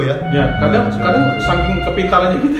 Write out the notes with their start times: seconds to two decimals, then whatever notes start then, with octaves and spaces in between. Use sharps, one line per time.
0.21 E3 F#5
0.38 G#1 G#2 F3
0.57 G#2 G#3
0.97 F5
1.45 B1 C#3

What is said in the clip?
ya. Ya, kadang Masih kadang embrio. saking kepintarannya kita